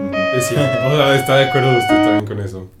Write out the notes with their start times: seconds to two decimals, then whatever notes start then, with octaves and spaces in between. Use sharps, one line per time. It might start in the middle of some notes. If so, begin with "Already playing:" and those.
Already playing: C#4
0.14 D#5
0.57 E5
1.02 F#5
1.89 D#4